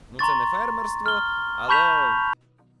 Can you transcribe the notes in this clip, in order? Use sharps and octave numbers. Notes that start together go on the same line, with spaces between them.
A#5 C6 C#6 A6
F6 G7
A5 B5 C#6 G6 B6 F7